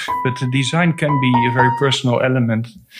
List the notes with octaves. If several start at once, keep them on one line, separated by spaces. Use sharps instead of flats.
B5
B5
A#5
A#5